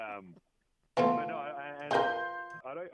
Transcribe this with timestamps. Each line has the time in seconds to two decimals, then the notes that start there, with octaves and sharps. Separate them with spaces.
0.97 B2 E3 F3 A3
1.91 F3 G#4 A#4 B4 C6 G6